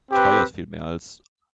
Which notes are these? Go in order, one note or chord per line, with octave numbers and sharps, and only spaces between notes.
C4 G4 B4